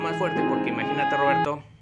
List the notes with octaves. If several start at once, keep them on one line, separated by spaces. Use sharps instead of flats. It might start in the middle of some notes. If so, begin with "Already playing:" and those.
Already playing: E3 G#3 D#4 G#4 G#5
G#3 C4 D#4
C#3 G#4 G#5
E3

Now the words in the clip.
más fuerte porque imagínate Roberto,